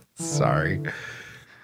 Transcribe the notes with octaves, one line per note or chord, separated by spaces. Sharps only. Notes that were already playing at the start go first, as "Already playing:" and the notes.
E3
D3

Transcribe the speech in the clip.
Sorry.